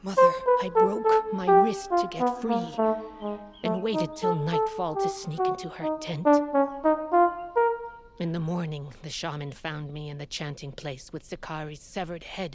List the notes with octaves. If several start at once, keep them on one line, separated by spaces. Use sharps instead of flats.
C5
B4
A4
A4
G4
F4
B3
A#3
A3
G#3
A3
D#4
A4
A4
G4
F#4
D#4
D4
C#4
D#4
F4
A#4